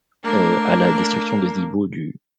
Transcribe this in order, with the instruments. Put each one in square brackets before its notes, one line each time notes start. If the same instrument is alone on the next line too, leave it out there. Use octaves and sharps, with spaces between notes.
[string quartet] A3 A#3 D4 A#4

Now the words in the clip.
euh, à la destruction des Igbo du,